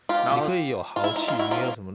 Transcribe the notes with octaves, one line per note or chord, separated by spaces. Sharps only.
F4 G4
F4
E4
D#4
D#4 F4
E4 F#4
F3 A#3 D#4 F4 G4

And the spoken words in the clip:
然后你可以有豪气，你可以有什么？